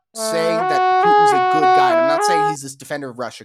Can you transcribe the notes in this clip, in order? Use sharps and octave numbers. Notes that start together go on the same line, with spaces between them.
A3
F#4
G#4
F#4
F#4
E4
G#4